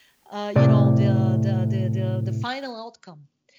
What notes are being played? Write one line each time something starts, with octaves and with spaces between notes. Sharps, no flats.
A2 C3 D5